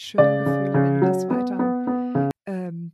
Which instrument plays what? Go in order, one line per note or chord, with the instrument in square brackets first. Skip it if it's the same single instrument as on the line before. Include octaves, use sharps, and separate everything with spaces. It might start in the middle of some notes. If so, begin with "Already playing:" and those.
[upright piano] C#3 D5
C#3
C#3
F#3
B3
B3
B3
C#3